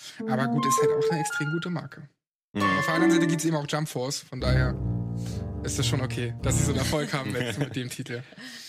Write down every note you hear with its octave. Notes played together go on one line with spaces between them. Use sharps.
A3
A#3
C6
A4
G#5
F6
E3 C#5 D5 C6 C#6
D4 E4 F#4
C2 G2
A#1
D2 G2
A#2
A#1 E2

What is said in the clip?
Aber gut, ist halt auch eine extrem gute Marke. Mhm. Auf der anderen Seite gibt's eben auch Jump Force. Von daher ist das schon okay, dass sie so einen Erfolg haben mit, mit dem Titel.